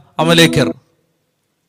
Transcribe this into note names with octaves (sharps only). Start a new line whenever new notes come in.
B3 E4